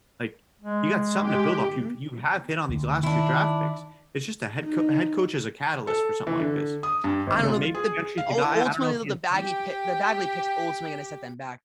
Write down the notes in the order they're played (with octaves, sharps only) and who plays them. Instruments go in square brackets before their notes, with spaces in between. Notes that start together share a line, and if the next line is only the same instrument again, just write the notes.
[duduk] G#3
[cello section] G4
[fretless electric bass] D2
[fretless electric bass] D#3 [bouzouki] D4 E4
[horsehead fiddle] D#4
[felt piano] A4
E3
D3
D#6
G2
G#1
F4
G#4
F5
E4
[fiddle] G4 G5